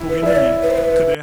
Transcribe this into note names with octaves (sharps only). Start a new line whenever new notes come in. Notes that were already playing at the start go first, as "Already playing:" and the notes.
Already playing: E4 E5
B4
E4 D5 E5
C#5
B4
C5
B4